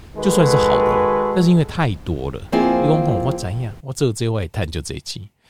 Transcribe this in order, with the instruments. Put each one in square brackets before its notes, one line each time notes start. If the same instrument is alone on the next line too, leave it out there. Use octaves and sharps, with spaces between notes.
[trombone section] D#3 G#3 F#4 A4 B4
[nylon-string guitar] F3 A#3 C4 E4 F4 G#4